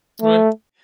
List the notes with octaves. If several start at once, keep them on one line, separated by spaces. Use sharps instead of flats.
A3